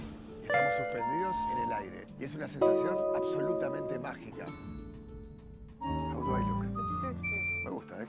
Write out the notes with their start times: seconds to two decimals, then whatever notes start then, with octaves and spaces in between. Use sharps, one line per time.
0.50 B4 D5 F5
0.99 A#5
2.61 E4 F#4 C#5 D#5 B5 D#6
5.81 D#2 C#4 A#5
6.21 A1 G3 B5
6.75 F2 D#6
7.24 D7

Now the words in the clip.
Estamos suspendidos en el aire y es una sensación absolutamente mágica. How do I look? It suits you. Me gusta, ¿eh?